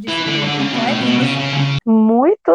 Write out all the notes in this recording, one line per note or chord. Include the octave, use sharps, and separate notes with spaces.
E3
D3
D3
C#3
B2
A2
B2
C#3
C#3
D3
C#3